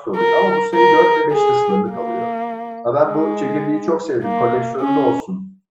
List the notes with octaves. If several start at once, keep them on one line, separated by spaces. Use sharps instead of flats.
A#4
A#4
G#4
A#3
G#3
A#3
C#4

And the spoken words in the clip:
zorundayız. Ama bu sayı 4 ve 5'te sınırlı kalıyor. Ha ben bu çekirdeği çok sevdim. Koleksiyonumda olsun.